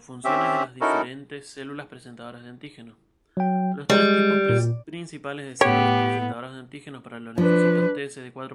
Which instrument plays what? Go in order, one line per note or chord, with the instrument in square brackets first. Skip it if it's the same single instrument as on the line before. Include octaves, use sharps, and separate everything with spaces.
[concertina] C4 C#4 G4 E5
C#4 D#4 E4 F#4 A4 A#4
[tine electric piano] F#3 G5
[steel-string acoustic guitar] G3 [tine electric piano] G#3
[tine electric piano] A#2
[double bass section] A2 [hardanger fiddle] B3 [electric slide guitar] G4 [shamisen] C#5
[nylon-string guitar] F3 [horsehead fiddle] D4 B4